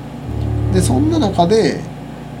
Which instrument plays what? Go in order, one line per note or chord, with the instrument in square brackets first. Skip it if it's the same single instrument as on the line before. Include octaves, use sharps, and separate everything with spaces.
[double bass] D2 A2